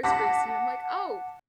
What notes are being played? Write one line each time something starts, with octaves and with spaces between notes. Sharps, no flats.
F#5 A5 D6 A#6 B6